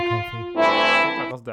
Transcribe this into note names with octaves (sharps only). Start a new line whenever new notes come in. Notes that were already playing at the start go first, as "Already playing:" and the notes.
Already playing: F4
G2 E3 A3 C4 E4